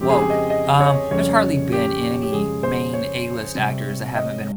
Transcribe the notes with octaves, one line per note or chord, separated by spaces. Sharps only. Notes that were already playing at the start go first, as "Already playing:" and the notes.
Already playing: F2 C#3 G#3 C4 G4
G#4
D#5
D#5
C#5
F2 C#3 G3 C#4 C#5
G4
G4
F2 C#3 G#3 G#4
C5
C#5
C3 G3 C4
D#5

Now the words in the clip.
woke, um, there's hardly been any main A-list actors that haven't been